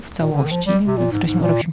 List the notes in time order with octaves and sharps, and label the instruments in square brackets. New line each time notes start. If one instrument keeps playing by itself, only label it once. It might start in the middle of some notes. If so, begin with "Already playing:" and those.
[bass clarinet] A#2
D#3
D3
D#3
F3
G3
C3
A#2
G#2
G#2
A#2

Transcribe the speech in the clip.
w całości. Wcześniej robiliśmy